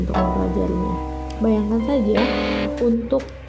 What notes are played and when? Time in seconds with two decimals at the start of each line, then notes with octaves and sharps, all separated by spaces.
0.14 D#3 F#3 A3 B3 B4 C#5
2.17 G#3 B3 D4 C5